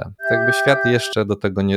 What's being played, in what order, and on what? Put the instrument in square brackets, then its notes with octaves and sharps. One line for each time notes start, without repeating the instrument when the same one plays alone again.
[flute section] G4 E5 G6